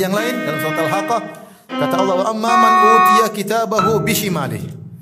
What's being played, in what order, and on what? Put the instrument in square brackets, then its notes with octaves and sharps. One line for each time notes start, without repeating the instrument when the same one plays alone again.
[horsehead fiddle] D#4
C4
[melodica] F#4 D#6
[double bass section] D#3 [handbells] E6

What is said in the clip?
yang lain dalam surat Al-Haqqah kata Allah wa amma man utiya kitabahu bishimalih.